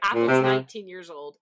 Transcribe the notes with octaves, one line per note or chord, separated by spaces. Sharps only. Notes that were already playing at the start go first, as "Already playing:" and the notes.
A#2
C3
C3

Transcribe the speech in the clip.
Apple's Yeah. 19 years old.